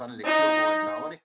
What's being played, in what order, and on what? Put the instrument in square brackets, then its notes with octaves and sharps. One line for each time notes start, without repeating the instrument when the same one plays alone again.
[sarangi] D#4